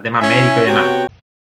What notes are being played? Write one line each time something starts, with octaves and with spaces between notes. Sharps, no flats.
C#4 E4 E5 G#5
C3 B3 F#4 C#5 G5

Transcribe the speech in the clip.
temas médicos y demás,